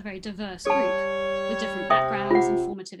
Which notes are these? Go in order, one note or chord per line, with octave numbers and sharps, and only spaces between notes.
G3 A4 C#5 A5
C3 E5 G5 D#6
F4 F#5